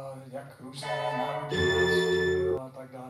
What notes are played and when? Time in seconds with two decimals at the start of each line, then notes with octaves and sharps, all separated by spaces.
0.83 A4 D#5 F#5 B5
1.52 F2 F#4 A4 A6